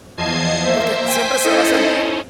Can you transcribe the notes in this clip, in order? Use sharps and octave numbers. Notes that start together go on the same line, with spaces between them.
E2 F3 D#5 A5 G#6 C7
A#3 C5 E5
C5 G5 G#5 B6
C#4 D#4 E4 A4 C5 D#5
C#4